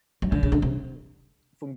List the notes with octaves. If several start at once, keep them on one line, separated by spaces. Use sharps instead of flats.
F#3
D3
C#3
D3
C3